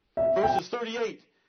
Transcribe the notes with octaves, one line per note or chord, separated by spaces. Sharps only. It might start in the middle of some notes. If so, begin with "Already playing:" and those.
E5
G5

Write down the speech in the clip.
Verses 38